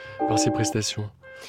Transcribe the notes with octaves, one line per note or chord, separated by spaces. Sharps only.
D#4 F#4 A4 D5 G5